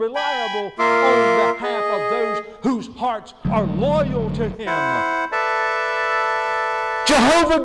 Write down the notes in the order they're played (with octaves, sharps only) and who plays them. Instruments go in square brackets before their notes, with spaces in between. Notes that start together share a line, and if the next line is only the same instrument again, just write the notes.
[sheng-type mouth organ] G5 G#5 B5
A#3 F4 A#4 E5 C6 D6
G#4 D#5
[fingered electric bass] F1 F#3 G#3 [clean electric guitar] D2
[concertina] E4 C5 F#5
A4 B4 D5 E5 A5